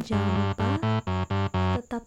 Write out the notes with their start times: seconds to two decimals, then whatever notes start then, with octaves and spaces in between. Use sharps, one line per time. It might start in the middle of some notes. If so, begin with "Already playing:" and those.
0.12 G2
0.29 F#2
0.36 G2
0.60 G2
0.83 A2
1.07 F#2
1.30 G2
1.54 F#2